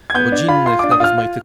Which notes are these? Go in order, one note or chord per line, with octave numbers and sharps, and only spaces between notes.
G#6
B3 G6
D4
F4 B5
F4 C6
D4 D6
D#6
F4 F6
F4